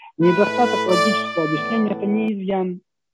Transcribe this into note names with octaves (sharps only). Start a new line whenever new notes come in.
A2 A3 B4
D5
D5
A2 E3 B3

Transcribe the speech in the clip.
Недостаток логического объяснения– это не изъян.